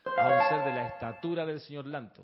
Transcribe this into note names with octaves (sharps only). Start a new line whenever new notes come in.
C5
F5
C#5
A5